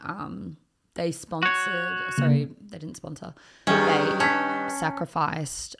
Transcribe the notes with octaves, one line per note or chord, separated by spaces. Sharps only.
F#4 C#5
C#3 A#3
G2 D#3 G3 C#4 G#4
C#4 A5 B6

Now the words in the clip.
um, they sponsored. Sorry, they didn't sponsor. They sacrificed